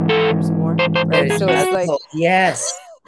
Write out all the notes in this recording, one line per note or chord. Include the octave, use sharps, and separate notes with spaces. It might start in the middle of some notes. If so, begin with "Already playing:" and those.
Already playing: G#2 E3
A4
C5
C5
C5
G#4
F#4